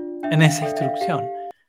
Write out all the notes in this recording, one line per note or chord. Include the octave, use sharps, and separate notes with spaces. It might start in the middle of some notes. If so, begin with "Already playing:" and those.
Already playing: D4 F4 D5
D4 E5 G5
F5
A4 D5 E5 G5
E5
F5
G4 F5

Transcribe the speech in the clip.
en esa instrucción.